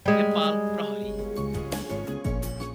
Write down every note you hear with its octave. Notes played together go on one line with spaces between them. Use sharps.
G3 G#3